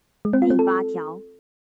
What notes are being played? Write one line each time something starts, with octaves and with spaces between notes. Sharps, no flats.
G#3
C4
F4
C4
A4